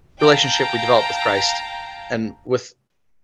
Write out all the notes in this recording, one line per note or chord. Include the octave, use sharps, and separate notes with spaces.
F5 G5 A5 A#5